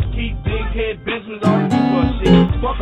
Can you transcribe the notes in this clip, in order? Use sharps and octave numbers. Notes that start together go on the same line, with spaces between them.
D3 G3 D#4 F4
D2 B3 C#4 D#5
C3 F3 C4 G#4 A#4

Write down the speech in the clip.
Keep big head Benjamins all through her shit. Fuck